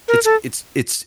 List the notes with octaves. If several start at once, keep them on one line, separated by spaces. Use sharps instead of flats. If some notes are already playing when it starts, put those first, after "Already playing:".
A#4
A4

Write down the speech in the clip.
it's it's it's